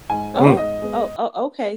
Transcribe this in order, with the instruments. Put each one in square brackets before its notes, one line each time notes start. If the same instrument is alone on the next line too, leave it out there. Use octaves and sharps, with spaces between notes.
[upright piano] G#2 G#5
G#3 B3 C#5
G#2 D#5
G#3 B3